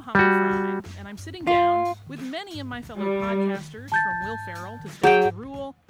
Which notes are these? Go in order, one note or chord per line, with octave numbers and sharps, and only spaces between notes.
G3 F#4
F4
G3
A5 G6 A6
F#3 G#4 G5 G6